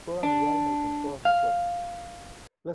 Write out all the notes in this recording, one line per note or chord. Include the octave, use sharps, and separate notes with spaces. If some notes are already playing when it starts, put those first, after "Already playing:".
D4
F5